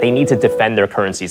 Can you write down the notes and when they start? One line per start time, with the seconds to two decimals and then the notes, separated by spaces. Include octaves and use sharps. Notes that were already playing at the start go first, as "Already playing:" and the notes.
Already playing: A2 E3 B3
0.33 F#2 E3 B3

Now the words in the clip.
They need to defend their currencies.